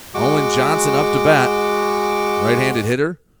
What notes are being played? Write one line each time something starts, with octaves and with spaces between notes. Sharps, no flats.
G#3 F#4 D6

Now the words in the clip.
Owen Johnson up to bat. Right-handed hitter.